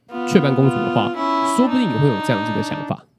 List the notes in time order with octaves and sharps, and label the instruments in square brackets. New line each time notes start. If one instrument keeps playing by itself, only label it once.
[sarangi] B3 [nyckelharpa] F4
[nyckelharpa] F4
[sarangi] C#4 [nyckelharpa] E4
[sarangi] D4 [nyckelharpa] D#4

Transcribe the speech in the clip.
《雀斑公主》的话。说不定你会有这样子的想法。